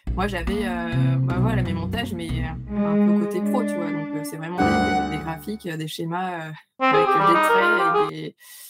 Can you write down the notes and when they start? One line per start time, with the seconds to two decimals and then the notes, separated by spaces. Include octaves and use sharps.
0.07 A#1
0.47 A#3
0.92 C3
1.30 B1
1.65 F#2
1.93 A#3
2.29 B1
2.70 G#3
3.47 D4
4.58 D2 D3 G3 F#5
6.81 C4
6.93 G#4
7.07 G4
7.19 G3
7.34 D#4
7.49 A#4
7.61 F4
7.79 G4
7.94 G#4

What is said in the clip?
Moi, j'avais bah, voilà, mes montages, mais un peu côté pro, tu vois. Donc, c'est vraiment des, des graphiques, des schémas avec des traits et des,